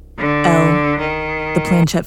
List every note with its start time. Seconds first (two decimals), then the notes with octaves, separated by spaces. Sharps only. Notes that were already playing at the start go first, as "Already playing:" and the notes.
0.18 D3
0.99 D#3